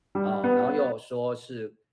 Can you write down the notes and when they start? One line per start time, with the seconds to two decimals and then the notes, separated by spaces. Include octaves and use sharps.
0.15 G3
0.44 B3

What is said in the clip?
啊，然后又说是